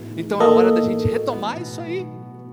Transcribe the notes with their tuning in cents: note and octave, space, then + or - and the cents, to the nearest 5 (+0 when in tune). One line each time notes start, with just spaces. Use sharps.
A#3 +0 A4 +0 D#5 +0